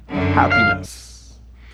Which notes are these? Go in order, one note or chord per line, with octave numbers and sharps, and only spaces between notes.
F#2 D3
F5